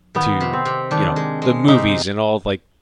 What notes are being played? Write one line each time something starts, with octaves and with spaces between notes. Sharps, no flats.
D#3 B3
C3
C4
C3
D#3 D4
G#3
G#3
C3 D#4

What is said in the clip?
to you know the movies and all like